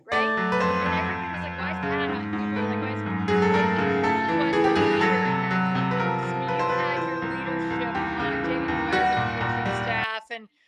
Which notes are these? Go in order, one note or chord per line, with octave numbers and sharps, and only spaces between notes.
A3 D5
F#3
B4
F2 C5
F2
F2
F2
F#3
C#3
G#2
G#2
A3 B4
G#2
F#2
F#3 G#4
A4
A3 A#4
C#3
A3 A4
E3
E3 G#4
G4
G2 G#4
F#3 A4
C3
F#3
C3
B4
F3 A#4
F3
F3 B4
C5
F3 B4
E3 C5
C2
E3
C2
D#2 G4
C#3
E3
D#2
G3 F#4
A#2
A#2
G3